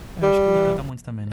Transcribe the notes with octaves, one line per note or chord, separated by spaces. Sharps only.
G3